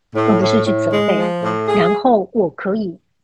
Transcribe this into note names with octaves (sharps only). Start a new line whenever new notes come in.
A2
A2
A2
G#3
F3
A2
G#4